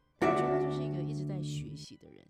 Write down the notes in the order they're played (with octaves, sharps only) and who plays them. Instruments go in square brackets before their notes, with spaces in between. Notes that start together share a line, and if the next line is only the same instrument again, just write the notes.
[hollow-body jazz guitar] D2 F#4 D5 E5